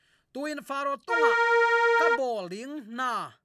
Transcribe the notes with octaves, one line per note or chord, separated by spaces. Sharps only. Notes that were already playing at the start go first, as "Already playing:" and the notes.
A#4